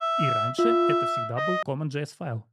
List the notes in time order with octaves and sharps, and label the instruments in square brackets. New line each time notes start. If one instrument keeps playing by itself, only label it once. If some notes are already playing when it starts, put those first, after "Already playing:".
Already playing: [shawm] E5
[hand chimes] F4 [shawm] E5
[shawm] D#5